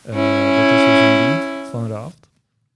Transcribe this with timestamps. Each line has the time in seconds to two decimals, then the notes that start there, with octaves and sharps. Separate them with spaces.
0.14 C#4 E4